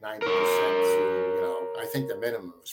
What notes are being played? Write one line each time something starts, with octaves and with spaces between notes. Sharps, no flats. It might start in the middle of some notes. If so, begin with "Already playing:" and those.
A#4 C#5